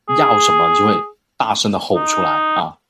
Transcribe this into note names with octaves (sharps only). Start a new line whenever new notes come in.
G#4
D#4